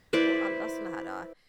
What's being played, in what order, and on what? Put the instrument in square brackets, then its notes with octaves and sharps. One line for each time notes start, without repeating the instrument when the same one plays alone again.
[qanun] E4 B4 C5 D5